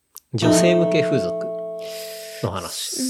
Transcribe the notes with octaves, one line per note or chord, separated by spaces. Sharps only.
F3 A3 D#4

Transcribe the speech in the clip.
女性向け風俗の話。